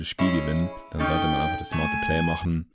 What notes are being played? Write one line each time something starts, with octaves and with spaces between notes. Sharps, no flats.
G#3 C#4 E4
C#4 D#4 A4 G5
A3 G#5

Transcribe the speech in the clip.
das Spiel gewinnen, dann sollte man einfach das smarte Play machen.